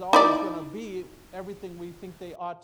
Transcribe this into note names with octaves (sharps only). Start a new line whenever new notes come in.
D#4 E4 D5